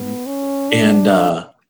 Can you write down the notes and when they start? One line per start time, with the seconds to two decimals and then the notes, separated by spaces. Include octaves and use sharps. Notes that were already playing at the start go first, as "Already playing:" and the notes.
Already playing: B3
0.27 C#4
0.70 D4